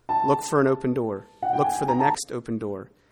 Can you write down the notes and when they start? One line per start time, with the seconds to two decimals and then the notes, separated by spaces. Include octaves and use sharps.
0.09 A5
1.42 F#5
1.53 G5
1.64 G#5
1.88 A#5
1.99 A5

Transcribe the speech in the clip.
look for an open door. Look for the next open door.